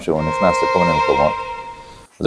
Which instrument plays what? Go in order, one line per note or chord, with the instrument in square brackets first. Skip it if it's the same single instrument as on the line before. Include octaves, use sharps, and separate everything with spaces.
[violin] A#4 C5